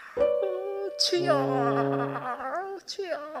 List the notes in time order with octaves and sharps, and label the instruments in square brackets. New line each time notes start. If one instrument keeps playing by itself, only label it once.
[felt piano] B4 C#5 D5
[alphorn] C#3